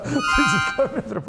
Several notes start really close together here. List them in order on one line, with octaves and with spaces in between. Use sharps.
F#6 D#6 F6 C6 G5